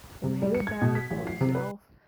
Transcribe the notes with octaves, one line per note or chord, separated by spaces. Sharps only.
C3
G3
C#7
G#6
B2
B6
A1
C7
C3
B4